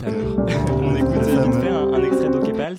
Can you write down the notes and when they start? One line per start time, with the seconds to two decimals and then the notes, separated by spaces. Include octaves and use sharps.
0.06 A3
0.22 C2
0.38 A#2
0.54 D2
0.69 C3
0.84 D2
1.01 C4
1.16 A3
1.32 C4
1.48 C4
1.64 G3
1.79 G3
1.95 F#4
2.11 C4
2.27 C4
2.42 A3